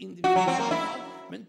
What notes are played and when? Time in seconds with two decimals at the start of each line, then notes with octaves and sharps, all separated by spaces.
0.24 F#4
0.36 F#3
0.48 C4
0.59 A#3
0.71 E4